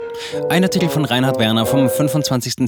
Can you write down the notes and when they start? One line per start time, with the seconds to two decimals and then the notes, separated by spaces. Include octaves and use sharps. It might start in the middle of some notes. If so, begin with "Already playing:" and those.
Already playing: A#4
0.31 D3 B4
0.46 B4
0.76 C#3
1.21 C3
1.64 B2 C5